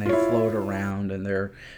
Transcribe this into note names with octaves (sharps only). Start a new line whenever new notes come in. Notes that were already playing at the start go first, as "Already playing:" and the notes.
E4 F4 C#5